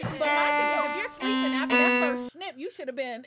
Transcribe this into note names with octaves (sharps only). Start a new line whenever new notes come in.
D4
C4
B3